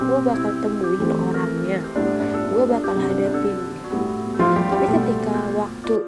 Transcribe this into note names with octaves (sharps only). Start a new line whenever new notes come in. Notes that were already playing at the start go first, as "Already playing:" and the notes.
B2 G3 C4
E3 A3 C4
A2 G3 B3 D4
D4
D4
D4
C3 G3 B3 D4
D4
D4
A2 G3 B3
F3 F4
G3 G4
G3 G4
B2 A3 B3 A4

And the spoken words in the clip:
gue bakal temuin orangnya. Gue bakal hadapin gitu tapi ketika waktu